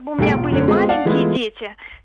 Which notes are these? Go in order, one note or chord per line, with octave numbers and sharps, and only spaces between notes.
B1 A2 G3 A3 G#4 D7
E1 F4
F#2 D3 A3 C#4
G#3 B3 C4 F4 A4
D5 F5 F#5 A5
E3 G#3 A3 B3 E4 F4